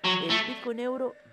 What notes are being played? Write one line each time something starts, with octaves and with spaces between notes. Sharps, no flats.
F#3
A3